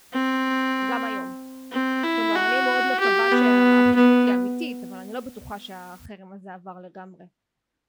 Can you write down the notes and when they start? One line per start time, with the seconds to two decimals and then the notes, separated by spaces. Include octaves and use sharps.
0.13 C4
1.72 C4
2.03 E4
2.36 F#4
2.99 G4
3.31 B3
3.95 B3